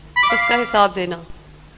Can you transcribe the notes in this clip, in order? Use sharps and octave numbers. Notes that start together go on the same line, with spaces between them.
B5
D6
F5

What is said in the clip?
اس کا حساب دینا۔